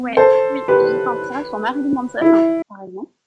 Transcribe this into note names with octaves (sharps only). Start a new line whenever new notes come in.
A4 C5
G4 B4
E4